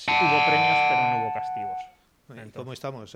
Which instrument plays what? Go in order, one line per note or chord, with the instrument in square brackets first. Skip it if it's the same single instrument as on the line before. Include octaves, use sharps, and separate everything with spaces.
[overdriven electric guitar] F#5 A5